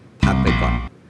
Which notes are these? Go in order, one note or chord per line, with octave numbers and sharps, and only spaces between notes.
C2
A#1